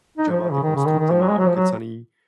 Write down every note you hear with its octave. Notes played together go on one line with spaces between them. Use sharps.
D#4
F3
F3
C#3
D#3
C#3
D#3
D#3
F3
F#3
G#3
F#3
F3
F#3